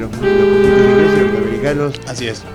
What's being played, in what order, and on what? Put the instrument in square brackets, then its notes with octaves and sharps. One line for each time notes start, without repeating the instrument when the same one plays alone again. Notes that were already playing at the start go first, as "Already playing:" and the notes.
[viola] G#3 G4